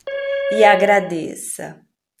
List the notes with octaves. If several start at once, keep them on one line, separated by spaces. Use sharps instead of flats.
C#5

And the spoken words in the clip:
e agradeça.